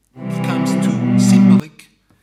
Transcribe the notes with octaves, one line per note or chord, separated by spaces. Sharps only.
C3 E3 G3
B2 G3